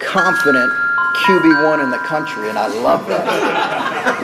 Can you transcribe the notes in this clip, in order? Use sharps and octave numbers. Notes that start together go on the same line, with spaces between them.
F6 G#6
F6
F6
C6
B5 A#6
G6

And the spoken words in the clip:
confident QB1 in the country, and I love that.